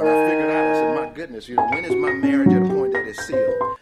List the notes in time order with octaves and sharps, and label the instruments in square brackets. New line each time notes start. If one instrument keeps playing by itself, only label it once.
[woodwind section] D#3 D#4 A#4 G#5
[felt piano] G#5
C#7
F#4
A#6
C#4
F#3
G4
A#6
G6
C5
B4
C6